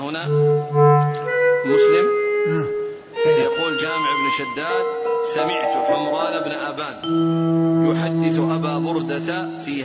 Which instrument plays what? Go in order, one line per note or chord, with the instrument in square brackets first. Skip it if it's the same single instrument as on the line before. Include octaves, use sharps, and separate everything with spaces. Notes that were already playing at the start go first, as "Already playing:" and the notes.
[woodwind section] D3
D3
B4
G#4
[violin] A#4
F6
C6
[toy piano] A#4 F5 F#5
A#4 B4 F5 B5
E4 D#5 F#5 A5 D#6 E6
D5 F5 G5 A5
D#4 F4 C5 D5
E4 C#5 D#5 E6
[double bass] E3 [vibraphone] E4